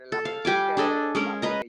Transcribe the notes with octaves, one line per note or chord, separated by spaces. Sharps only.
A4
F5
G3 G4 G#5 D6
D4 G#4 A4 D#5
G#3 C#4 A#4
B4 D#5 A#5